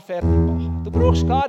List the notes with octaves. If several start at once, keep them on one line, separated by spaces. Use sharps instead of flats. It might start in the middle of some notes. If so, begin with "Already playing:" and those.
E2
E2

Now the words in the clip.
fertig machen. Du brauchst gar